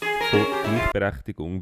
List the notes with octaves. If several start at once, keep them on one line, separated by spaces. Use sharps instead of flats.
G#4
A#4
C#4
G4
E4
F4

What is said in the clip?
von Gleichberechtigung?